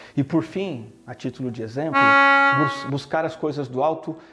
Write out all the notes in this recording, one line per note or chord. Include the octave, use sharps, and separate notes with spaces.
C#4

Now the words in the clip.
E por fim, a título de exemplo, bus buscar as coisas do alto